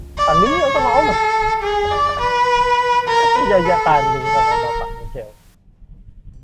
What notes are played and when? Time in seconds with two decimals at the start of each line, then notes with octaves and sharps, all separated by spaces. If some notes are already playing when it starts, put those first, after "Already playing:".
0.18 D5
0.46 C#5
0.75 A4
1.62 G#4
1.91 D5
2.21 B4
3.08 A#4
3.36 B4
3.65 A4
3.94 A4
4.23 A4
4.51 A#4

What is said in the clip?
Tanding yuk sama om. Menjajak tanding sama bapaknya cewek